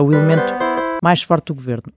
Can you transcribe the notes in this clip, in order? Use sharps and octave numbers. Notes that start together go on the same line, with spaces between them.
G3 B4
B4
B3 C5
E4 C5
C5